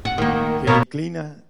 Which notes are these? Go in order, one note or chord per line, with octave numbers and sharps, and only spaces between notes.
F#4
D#3 A#3
B2 A#3 A#4 C#5